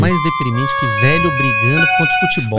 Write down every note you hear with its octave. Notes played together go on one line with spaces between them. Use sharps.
C6 D6
C#5 D6
D#7
D#7
F#5